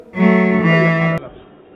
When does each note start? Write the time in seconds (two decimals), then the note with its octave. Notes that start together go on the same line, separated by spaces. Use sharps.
0.15 F#3 A3
0.62 E3